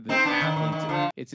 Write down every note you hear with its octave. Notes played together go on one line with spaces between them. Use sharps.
C4 D#4
B3 D4
D#3
D#3
D#3
D3 F3